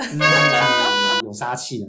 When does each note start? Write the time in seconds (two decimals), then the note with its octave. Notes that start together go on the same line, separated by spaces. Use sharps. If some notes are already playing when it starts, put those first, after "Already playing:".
0.19 C#3 B3 D#4 C#5
0.59 B4